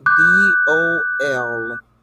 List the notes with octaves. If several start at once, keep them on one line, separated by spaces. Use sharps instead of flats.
D6 F#6 G6